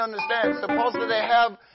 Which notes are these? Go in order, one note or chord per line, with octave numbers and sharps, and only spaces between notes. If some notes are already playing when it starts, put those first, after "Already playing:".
A5
D4 B4
D4 G#5
C#4 F4